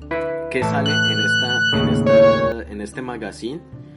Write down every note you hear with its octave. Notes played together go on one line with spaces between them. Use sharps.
E4 B4
A2 E3 A5
F#6
D#2 A2 C#3
C#5